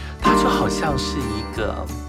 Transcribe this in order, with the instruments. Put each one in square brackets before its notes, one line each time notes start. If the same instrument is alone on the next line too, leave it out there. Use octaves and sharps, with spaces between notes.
[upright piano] D#3 G3 A#3 D4 C6